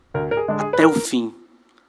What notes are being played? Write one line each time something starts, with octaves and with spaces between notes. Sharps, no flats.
D2 A#4
A#4
G#4
D3 G#3 D4
G#4
B4
A#4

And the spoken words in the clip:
até o fim,